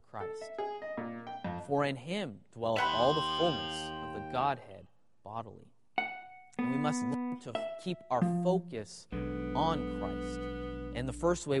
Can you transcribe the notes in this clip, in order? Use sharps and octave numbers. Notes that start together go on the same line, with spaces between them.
A4
E5
G#4
D#5
A#2
G5
F2
D#2 E5 F#5 G5 A5 B5 C6
F#5
B3
E5
F3
A#1 B2 D3 F#3 G#3 B3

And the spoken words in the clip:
Christ. For in him dwelleth all the fullness of the Godhead bodily. And we must learn to keep our focus on Christ. And the first way